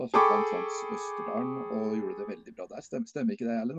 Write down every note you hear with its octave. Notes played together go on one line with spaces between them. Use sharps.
G#4 A4 G5 B5 C#6 D6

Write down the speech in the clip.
Da sykla han Trans Østerdalen og gjorde det veldig bra der. Stemmer, stemmer ikke det, Ellen?